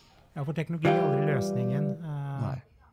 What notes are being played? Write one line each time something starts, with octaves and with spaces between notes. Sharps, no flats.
E3 G3 F4 G4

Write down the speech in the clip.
Ja, for teknologi er aldri løsningen. Uh, Nej.